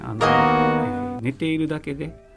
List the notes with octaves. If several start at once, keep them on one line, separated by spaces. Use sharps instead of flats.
D#2 A#3 B3 F#4 A#4 D#5 G#5